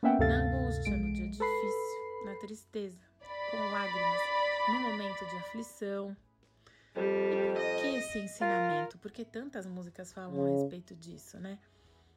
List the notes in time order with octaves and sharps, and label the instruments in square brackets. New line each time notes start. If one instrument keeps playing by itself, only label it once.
[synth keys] A#3 B3 C#4 E5 F#5 G5
D2 G2 C3 A4 F5 A6
B1 G#3 D7
A4 B4 B5 C7
[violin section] D5 B5
[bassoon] F2 [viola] G3
[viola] D#5
[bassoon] F4 [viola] A#4
[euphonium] C#3